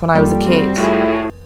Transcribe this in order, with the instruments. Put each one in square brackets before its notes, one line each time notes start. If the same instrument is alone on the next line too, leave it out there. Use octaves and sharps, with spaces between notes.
[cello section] F2 [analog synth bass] G3 [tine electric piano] A#3 F4 A4
[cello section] C4 F#4
[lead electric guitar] A2 [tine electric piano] F4 A4 [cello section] F#4 G#4